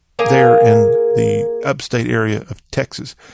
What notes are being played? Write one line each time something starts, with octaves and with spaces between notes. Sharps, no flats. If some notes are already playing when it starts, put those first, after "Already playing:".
A#3 G#4 A#4 F5